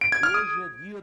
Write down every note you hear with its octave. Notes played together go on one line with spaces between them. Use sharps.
D7
G#6
F6
D#6